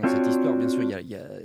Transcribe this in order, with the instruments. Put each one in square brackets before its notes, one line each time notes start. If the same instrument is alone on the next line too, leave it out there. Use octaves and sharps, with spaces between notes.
[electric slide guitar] A3 C4 D4 F4 F#4 C#5